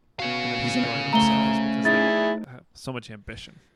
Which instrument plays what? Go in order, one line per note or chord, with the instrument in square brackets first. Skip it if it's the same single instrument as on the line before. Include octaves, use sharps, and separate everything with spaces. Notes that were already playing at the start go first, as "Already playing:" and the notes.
[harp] B2 F#4 [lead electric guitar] C#4 F5
[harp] A3 C5 [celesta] A#5 G7
[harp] D#4 [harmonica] E4 G#4 [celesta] A6